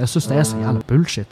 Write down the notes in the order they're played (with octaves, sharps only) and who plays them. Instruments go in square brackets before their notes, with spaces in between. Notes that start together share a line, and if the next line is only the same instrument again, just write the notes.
[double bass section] A2